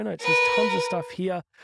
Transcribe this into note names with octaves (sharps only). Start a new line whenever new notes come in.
A#4 B4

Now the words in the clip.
notes. There's tons of stuff here